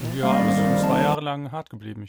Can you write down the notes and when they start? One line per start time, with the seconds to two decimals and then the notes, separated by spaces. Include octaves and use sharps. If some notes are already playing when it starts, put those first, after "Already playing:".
0.23 G3 F5
0.32 D#5
0.40 D#3 D5
0.49 C5
0.57 F2 A#4
0.65 C5
0.74 F2
0.83 A5
0.91 D#3